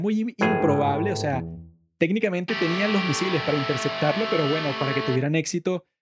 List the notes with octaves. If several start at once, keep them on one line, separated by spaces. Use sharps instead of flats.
G1 A2 F3 G#4
G#2
E2
A3 G4